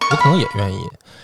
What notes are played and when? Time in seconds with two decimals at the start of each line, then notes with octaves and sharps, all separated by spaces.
0.01 C#6
0.11 F5
0.20 B5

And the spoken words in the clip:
我可能也愿意。